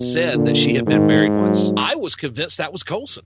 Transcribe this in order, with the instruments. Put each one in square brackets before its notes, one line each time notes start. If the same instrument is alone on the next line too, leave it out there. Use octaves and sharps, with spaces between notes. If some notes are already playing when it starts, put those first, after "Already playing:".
Already playing: [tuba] B2
[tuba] A#2 [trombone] D3
[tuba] G#2 [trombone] D#3
[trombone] F#3